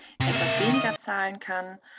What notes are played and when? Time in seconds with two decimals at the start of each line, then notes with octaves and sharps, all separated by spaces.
0.20 C3
0.33 A#3 E5
0.59 D#3
0.74 D#5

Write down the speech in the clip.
etwas weniger zahlen kann